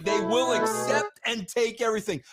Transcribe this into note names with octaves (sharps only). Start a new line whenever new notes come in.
A3 E4
B2
B2
A3 B4
A4
B2 G#4
A3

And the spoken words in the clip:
they will accept and take everything.